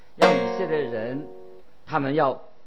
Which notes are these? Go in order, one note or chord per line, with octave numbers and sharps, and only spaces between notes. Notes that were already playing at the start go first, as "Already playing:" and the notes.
F#3 A#3 F#4 C5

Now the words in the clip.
要以色列人，他们要